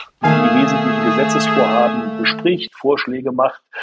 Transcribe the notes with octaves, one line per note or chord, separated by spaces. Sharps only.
D#3 A3 G#4 F5 G#5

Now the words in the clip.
die die wesentlichen Gesetzesvorhaben bespricht, Vorschläge macht, macht,